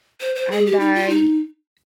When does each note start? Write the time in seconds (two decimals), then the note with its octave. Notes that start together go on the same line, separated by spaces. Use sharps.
0.21 C5
0.35 C5
0.51 G#4
0.66 G4
0.80 D#4
0.95 F4
1.10 D#4